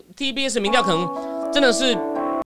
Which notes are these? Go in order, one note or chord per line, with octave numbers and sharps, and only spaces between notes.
B3 C#4
E4
D5 D6
D3
C4 E4 F#4